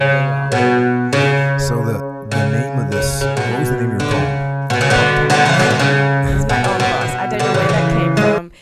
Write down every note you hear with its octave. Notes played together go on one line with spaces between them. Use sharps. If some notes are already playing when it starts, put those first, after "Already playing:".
Already playing: C#3
B2
C#3
C#3
C#3
C#3
B2
D3
C#3
B2
C#3
B2 D3
B2 D3
C#3 E3
B2 D3
B2
C#3
B2
B2
B2
B2
B2 D3
C#3 E3
C#3 E3
G#3